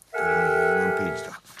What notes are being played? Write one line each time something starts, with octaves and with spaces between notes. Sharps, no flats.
G4 A4 A#4 E5 F#5 G#5